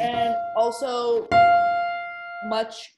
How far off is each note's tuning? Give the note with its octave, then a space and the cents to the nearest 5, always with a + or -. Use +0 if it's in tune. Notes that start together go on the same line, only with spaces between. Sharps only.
F5 -20
F5 -10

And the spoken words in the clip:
and also much